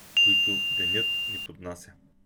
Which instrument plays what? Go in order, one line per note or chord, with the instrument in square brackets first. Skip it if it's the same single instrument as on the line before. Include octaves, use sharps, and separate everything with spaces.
[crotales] F7